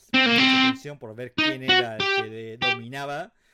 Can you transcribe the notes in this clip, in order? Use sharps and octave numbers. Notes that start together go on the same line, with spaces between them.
C4
A#3
C4
D#4
F#4
G4
G4